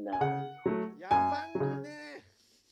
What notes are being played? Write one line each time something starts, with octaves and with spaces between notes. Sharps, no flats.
G#5
C#3 F#5
F#3 A3
F#2 G#5
F#3
C#3